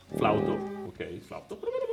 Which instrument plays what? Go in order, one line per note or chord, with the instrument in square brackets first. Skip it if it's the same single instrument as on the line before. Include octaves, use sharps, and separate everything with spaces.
[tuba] D#1 [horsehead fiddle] G#3 G4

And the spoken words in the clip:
Flauto, ok, flauto,